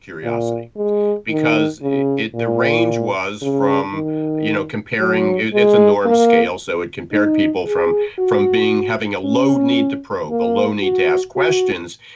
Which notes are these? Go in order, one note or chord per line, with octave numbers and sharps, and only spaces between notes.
A#2
G#3
D#3
C#3
A#2
C#3
D#3
F#3
G#3
A#3
D#4
G#4
F#4
C#4
A#3
F#4
F#4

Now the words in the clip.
curiosity because it, it the range was from you know comparing it, it's a norm scale so it compared people from from being having a low need to probe a low need to ask questions